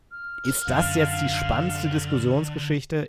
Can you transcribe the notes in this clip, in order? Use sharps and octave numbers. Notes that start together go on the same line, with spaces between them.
F6
F#2 D3 F5